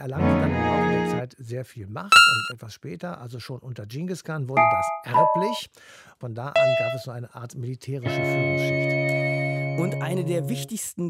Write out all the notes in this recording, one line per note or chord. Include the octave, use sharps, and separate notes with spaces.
F2 D3 A3 B3 C#4 D#4
F3 A#3 D#4 G#4
E6 F6
E5 G#5 A5 D#6 C7 D7
D5 D#5 A5 B5
E5
C#3 F4 D#5 E5 C#7